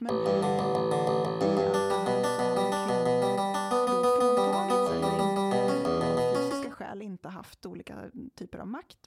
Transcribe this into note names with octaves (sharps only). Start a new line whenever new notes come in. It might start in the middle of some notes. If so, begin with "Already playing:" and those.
A1
G2
D3
A1
A1
D3
A1
A1
G2
G2
D4
G3
B2
D4
B2
G3
D4
B2
B2
G3
G3
D4
B3
B3
B3
B3
G3
G3
B3
E2
G3
G3
G3
B2
C#4
E2
B2
B2
C#4
C#4